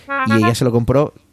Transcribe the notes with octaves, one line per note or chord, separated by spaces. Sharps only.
C#4
C4
C#4
F4